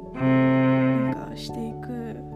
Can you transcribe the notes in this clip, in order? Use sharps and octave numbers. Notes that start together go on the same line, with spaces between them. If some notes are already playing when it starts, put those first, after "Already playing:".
C3